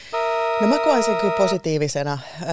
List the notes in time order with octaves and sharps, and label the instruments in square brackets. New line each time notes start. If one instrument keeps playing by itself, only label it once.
[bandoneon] A#4 E5 D#6